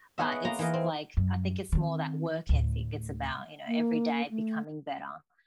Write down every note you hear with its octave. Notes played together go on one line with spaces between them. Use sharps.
B3 G#4 B4 C#5 D#5 E5
F#5
A#3 B3 A#5 C6
E3 A#3 A#4 D#5
C4
F#2
D#3 C4
D2 A2
A#3
A3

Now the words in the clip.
But it's like I think it's more that work ethic. It's about you know every day becoming better.